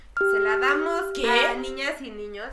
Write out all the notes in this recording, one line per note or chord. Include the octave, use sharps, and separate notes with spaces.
G4 F6